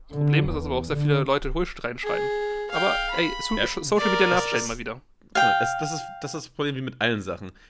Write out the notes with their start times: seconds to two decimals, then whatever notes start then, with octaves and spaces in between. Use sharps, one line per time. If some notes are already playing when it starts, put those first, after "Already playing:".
0.12 D3
0.47 E2
0.93 D3
2.04 G#4
2.71 F5 G5
3.10 B5
3.97 A#4 D5
5.35 F5 G5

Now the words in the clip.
Problem ist, dass aber auch sehr viele Leute Bullshit reinschreiben. Aber ey, so Ja, Social Media nervt mal wieder. Genau. Es, das, ist, das ist das Problem wie mit allen Sachen.